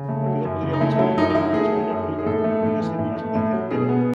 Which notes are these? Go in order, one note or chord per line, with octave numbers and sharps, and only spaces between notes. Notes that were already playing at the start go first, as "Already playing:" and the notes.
Already playing: C#3
A3
F#3
F#2
C#3
D#4
A3 E4
F#3 E4
F#2 D#4
D#4
D#3 E4
A3 G#4
F#3
F#2
D#3
G#4
A2 A4
A3
A2
E3
A2
A3
A2
F#3
B2 G#4
B3